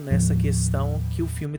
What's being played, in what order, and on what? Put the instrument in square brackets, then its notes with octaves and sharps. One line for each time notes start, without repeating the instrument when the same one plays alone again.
[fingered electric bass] D#2 A2 F3